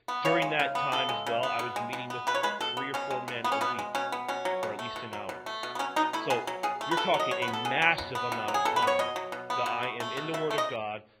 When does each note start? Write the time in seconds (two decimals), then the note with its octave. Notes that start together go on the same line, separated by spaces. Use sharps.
0.08 B3
0.25 C#3 C#5
0.42 G#3
0.60 C#3
0.75 B3
0.92 C#3 A4
1.09 G#3
1.26 C#3
1.43 B3
1.59 B2
1.76 G#3
1.93 B2
2.10 B3
2.27 B2 B4
2.35 C#5
2.43 G#3 B4
2.61 B2 A4
2.77 B3
2.94 B2 C#4
3.11 G#3
3.28 B2
3.44 B3
3.52 C#4
3.61 B2 B3
3.79 G#3
3.95 B2 C#4
4.12 B3
4.28 B2 C#4
4.45 F#3
4.63 B2
4.79 A3
4.96 B2
5.13 F#3
5.29 B2
5.46 A3
5.63 B2
5.75 B3
5.79 F#3 C#4
5.96 B2 D#4
6.13 A3 E4
6.30 B2 G#4
6.47 F#3
6.63 B2 G#4
6.81 A3
6.91 B4
6.97 B2 A4
7.14 F#3
7.20 D#5
7.31 B2 C#5
7.42 B4
7.48 B3
7.53 A4
7.65 B2 G#4
7.82 F#3
7.98 B2
8.15 B3
8.32 B2
8.48 F#3
8.54 G#4
8.65 B2 A4
8.76 B4
8.82 B3 C#5
8.99 B2 D#5
9.16 F#3
9.32 B2
9.50 B3
9.66 B2
9.83 A3
10.00 A3
10.17 B2
10.34 B2 E5
10.51 A3
10.58 D#5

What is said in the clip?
During that time as well, I was meeting with three or four men a week for at least an hour. So you're talking a massive amount of time that I am in the Word of God.